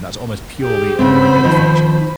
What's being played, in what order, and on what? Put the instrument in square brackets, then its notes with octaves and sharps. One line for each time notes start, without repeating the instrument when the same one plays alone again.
[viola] G4 G#4
[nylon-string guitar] C#3 B3 C4 [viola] C5 B5
[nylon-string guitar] D#3 F3